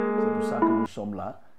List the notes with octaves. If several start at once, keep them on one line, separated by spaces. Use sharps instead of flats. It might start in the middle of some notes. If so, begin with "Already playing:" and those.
Already playing: G#3 A#3
A4
E4